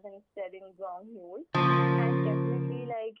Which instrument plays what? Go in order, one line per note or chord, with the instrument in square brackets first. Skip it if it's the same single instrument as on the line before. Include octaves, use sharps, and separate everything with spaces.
[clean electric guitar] C#3 A#3 [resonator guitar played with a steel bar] F3